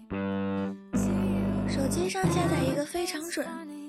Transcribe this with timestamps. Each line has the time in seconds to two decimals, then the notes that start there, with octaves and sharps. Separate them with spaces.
0.12 G2
0.94 G#1 G3 B3
2.24 F2 C#3 E3 F3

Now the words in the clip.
手机上下载一个非常准，